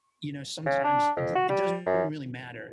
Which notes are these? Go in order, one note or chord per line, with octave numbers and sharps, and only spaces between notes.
C#3
D4
F2
F#4
G3
F#2